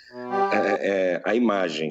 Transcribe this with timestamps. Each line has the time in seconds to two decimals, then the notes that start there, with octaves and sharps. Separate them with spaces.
0.12 B2
0.30 G3 G4
0.49 A2